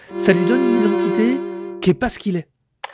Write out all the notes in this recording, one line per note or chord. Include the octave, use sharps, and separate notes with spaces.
G3 F4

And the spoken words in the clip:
ça lui donne une identité qui est pas ce qu'il est.